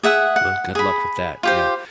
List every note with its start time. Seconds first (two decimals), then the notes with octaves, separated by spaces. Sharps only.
0.03 G#4 E5 F#5 D#6
0.36 F#5
0.75 G#4 B5
1.43 F4 G4 C5